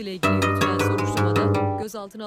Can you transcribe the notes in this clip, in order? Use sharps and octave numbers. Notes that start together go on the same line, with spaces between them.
G2 E5
G2 D#5
G2 C#5
G#2 B4
G#3
G#2
G2
G3